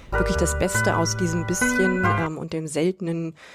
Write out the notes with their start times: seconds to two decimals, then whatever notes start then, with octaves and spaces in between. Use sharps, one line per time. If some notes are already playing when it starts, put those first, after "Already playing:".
0.12 G#1 G3 A#4 B4
0.35 D2
0.75 A2 B4
1.61 B3 B4
2.03 G#2 G4 C5 F5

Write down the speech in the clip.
wirklich das Beste aus diesem bisschen ähm, und dem seltenen